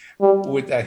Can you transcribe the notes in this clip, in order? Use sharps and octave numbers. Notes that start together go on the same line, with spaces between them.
G3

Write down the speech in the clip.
with that